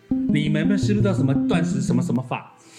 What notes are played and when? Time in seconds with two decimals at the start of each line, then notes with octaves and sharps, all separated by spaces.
0.11 C4
0.29 G#3
0.46 G#3
0.65 C4
0.82 A#2
1.00 A#2
1.18 C4
1.35 C4
1.53 F3
1.71 G#3
1.89 F3